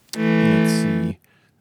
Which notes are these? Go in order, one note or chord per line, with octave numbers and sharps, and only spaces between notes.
E3 A3